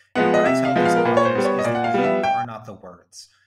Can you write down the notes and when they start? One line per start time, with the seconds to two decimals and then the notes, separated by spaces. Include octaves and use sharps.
0.15 F3 G#3 B3 F#5
0.34 D#5
0.46 C3 E5
0.65 F5
0.76 F3 G#3 B3
0.85 F5
0.96 A#4
1.05 A#2 B4
1.17 C#5
1.25 C5
1.35 G3 B3
1.45 C#5
1.59 D#5
1.64 A#2 D5
1.75 F#5
1.84 F5
1.94 G3 B3
2.04 E5
2.23 G5